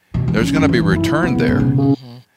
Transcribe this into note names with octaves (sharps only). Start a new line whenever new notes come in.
B2 E3
G#2
F#2
E2 C#4
F#2
F#2 E3
G#2
F#2 E4
C#3 B3
B2
G#2 C#3
B2
C#3